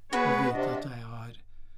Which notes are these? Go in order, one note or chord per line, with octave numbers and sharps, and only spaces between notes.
F#4 G#4 B4 C#5
C3 D4 D#5